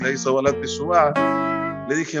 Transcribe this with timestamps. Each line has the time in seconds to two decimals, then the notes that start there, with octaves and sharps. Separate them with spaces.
0.01 F3 A#3
0.47 F2 A#3 A4
1.16 G1 G3 C#4 E4 E5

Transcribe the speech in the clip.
la hizo Balate Suba. Le dije,